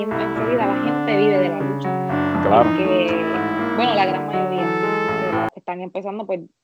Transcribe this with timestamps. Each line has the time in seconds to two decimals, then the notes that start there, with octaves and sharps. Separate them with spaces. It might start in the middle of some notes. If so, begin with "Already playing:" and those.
Already playing: A3
0.11 C2 E4
0.36 A#2
0.60 C4 D4
0.85 D3
1.11 D3
1.34 G3
1.60 C#3
1.84 F#3
2.10 F#1 D4
2.35 F2
2.59 E3 D#4
2.85 A3
3.09 A1 E4
3.34 G#2
3.59 A#3
3.84 D3
4.08 D3
4.33 F#3
4.58 E3 A4
4.83 G#3
5.08 A1
5.32 A2